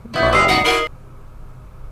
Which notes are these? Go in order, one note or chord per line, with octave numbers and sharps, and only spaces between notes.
B3 E4 E5 F#6 G6
G3 G#3 E4 G4 B4 F5 D#6 C7
A#2 F3 D#4 F#4 F#5
E4 F#4 A#4 F#7